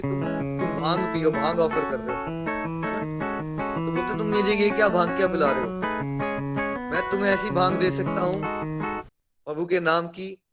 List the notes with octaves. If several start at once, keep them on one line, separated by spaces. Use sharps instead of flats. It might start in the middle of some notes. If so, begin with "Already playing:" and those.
C#3
E3 G#3 C#4
C#3
E3 G#3 C#4
E3
A3 E4 A4
E3
A3 E4 A4
A3
C#4 F#4 A4
A3
C#4 F#4 A4
E3
A3 D#4 A4 C#5
E3
A3 D#4 A4 C#5
D#3
G#3 C#4 F#4 A4
D#3
G#3 C#4 F#4 A4
E3
B3 F#4 B4
E3
B3 F#4 B4
A3
C#4 F#4
A3
C#4 F#4
F#3
A3 D#4 G#4 B4
F#3
A3 D#4 G#4 B4
C#3
G#3 C#4 G#4 C#5
C#3
G#3 C#4 G#4 C#5
B3
F#4 B4
B3
F#4 B4
C#3
E3 G#3 C#4
C#3
E3 G#3 C#4
D#3
G#3 D#4 F#4 A4
D#3
G#3 D#4 F#4 A4